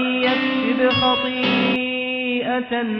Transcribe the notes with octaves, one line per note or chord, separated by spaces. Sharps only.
C4 D4
C#5
G3 A#3 C#4 A4